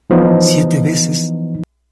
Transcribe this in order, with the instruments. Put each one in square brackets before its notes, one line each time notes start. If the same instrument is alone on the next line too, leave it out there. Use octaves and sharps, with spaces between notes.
[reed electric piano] E3 F3 B3 D#4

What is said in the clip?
siete veces.